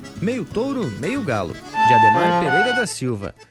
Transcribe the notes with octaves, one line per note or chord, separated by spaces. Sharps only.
A5
F3
F#5